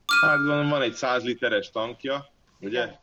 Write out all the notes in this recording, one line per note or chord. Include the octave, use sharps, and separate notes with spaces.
D6 F6 D#7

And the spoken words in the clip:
Hát gondolom van egy 100 literes tankja, ugye?